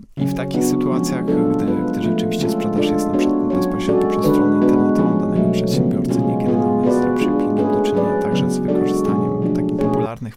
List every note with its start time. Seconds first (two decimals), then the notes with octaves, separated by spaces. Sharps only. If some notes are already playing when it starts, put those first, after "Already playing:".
0.17 C#3 F#3 C#4
0.54 B3 D4 F#4
0.92 F3 G#3 C#4
1.28 F#3 B3 D4 F4 A4
1.65 G#3 B3 F4 B4
2.02 F3 A3 F4
2.39 D3 G#3 C#4 F4 A4
2.76 G#3 D4 F4 A4 D5
3.13 B3 D4 F#4 C#5
3.50 F#3 C#4 F#4 C#5
3.88 G#3 C#4 F#4 A4 D5
4.24 D3 G#3 D4 F#4 B4
4.62 G#3 B3 D4 F#4 B4
4.98 F3 G#3 C#4
5.35 B2 F#3 A3
5.72 C#3 F3 B3
6.09 B2 G#3 C#4 F4 G#4
6.46 B3 F4 G#4
6.83 B3 F#4 B4 D5
7.20 G#3 D4 F4 G#4
7.57 A3 C#4 G#4 B4
7.94 F#3 C#4 G#4 B4 D5
8.31 C#3 F#3 B3
8.68 G#3 D4 F#4 A4 D5
9.05 B2 F#3 C#4 G#4
9.42 F3 A3 D4
9.79 B2 A3 C#4 G#4 C#5